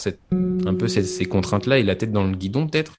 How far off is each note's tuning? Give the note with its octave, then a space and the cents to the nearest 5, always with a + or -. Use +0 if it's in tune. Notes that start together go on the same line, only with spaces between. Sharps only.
F#3 -20